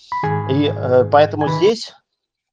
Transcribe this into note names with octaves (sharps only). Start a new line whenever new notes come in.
B5
G#2 D#3 G#4 G#5
G#5
D#3 B4 B5